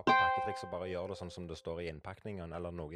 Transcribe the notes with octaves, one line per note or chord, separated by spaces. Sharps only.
C5 G5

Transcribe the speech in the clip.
opp et pakketriks og bare gjøre det sånn som det står i innpakningen, eller noe